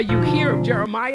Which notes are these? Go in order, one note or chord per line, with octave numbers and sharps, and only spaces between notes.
D#1 A#2 F3 D#4 F#4
B2 D3 D4 C5 A5
C4 D4 D5
G#3 A#5
C4